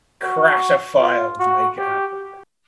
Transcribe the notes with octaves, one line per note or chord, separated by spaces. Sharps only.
F#4
F4
F#4
G4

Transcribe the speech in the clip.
crash a file to make it happen.